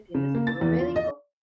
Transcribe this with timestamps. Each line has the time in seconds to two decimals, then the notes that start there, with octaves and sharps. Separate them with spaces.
0.15 C#3
0.35 A#3
0.47 A6
0.61 E2
0.79 F4
0.96 D#5